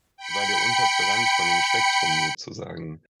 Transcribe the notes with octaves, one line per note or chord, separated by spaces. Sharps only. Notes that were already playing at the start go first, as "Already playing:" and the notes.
G5 B5 C#7